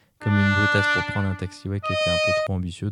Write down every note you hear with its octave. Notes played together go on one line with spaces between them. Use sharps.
D4
D#5